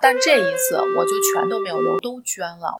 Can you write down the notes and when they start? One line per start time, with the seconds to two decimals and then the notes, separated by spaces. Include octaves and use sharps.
0.03 B4
0.15 C5
0.27 F5
0.32 C#5
0.52 C5
0.75 G4
1.72 G4